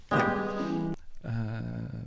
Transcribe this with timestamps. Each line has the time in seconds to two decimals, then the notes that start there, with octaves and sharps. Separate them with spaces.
0.11 G3 G#3 B3 G4
0.60 E3